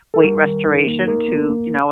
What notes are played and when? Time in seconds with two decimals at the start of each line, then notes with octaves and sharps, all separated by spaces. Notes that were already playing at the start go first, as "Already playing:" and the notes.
0.14 A4
0.23 G3 A#4
0.45 D#3
0.66 D#4
0.87 A#3
1.07 D#4 A#4
1.28 B3
1.50 A#3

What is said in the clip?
weight restoration to, you know,